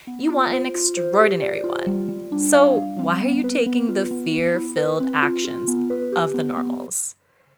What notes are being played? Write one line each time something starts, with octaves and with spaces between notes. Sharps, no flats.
B3
F4
C5
F4
C5
G4
D5
F4
G3
G3
D4
F5
G3
C4
B3
B4
B3
F4
B3
B3
E4
B4
C4
F4
F4
B3
B4
G4
B3
B3